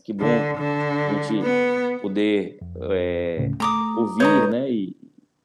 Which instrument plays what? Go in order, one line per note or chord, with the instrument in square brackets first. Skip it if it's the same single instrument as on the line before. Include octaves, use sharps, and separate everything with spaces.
[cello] D3
D3
B3
[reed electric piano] F2
D2 A2 C#3
[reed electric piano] A3 [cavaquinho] A#5 D6 D#6
[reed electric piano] G#3 B4 G6 [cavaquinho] C#5 D#5 A#5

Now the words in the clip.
Que bom a gente poder é, ouvir, né, e,